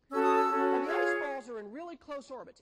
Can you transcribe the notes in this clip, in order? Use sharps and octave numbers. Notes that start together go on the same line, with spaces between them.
C#4 F#4 A4 E6
D#6
E6
C#4 F#4 A4
F4 G#4 C#5 E6